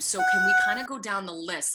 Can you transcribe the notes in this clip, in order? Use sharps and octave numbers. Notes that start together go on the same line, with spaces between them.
F#5